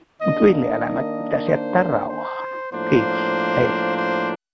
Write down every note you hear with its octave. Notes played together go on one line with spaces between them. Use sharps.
D#3 A#3 D4 D#5
D#5
C5
C5
A2 F3 A#3 D4 C5
C5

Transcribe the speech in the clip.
Mutta villieläimet pitäisi jättää rauhaan. Kiitos. Hei.